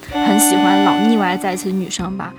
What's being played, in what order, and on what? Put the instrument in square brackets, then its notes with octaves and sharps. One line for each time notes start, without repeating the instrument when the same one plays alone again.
[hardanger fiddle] D4 F#5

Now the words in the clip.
很喜欢老腻歪在一起的女生吧？